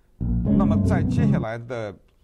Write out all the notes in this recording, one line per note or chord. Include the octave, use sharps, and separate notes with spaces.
A#1
F#1 C3 G#3 C#4
G2 A3
F#2 C3
F#2 B2
E1 C#3 F3 G#3